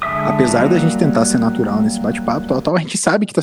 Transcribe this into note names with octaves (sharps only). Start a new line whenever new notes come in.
D3 G#3 A4 E5 D#6
F#3 G3 A#3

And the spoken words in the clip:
Apesar da gente tentar ser natural nesse bate-papo, tal, tal, a gente sabe que está